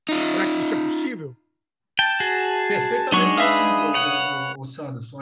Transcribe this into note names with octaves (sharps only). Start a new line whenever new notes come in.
D#4 F4
G5 A5
F#4 G#4
F#3 G#3 D4 D#4 C#5 F#5 C#6
B4 E5 F5 D#6
C#5 F#5